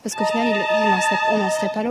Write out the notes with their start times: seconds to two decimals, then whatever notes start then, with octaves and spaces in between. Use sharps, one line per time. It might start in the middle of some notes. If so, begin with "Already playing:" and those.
0.14 D#5 A5 A#5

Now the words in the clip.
parce qu'au final on n'en serait pas là